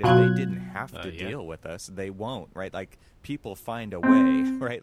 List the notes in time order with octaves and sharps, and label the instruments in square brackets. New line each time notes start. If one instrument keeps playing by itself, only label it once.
[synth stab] B2 F#3 F4 F#6 G#6
[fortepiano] C4